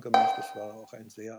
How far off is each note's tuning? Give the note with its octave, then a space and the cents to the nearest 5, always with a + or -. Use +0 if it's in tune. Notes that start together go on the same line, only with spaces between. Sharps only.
G5 -30